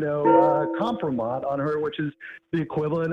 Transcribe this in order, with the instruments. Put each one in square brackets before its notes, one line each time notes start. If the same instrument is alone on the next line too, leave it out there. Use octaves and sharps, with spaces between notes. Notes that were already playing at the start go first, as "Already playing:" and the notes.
[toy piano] E4 B4 C5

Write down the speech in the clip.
know, uh, compromise on her, which is the equivalent